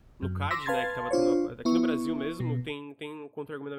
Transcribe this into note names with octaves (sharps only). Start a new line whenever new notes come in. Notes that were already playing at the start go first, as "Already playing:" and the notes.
F#2
C6 D6 E6 A#6 B6
B4 F5 A5 C6 G#6 A6
D4 F4 C5 C#5
B3 E4 C#6
B2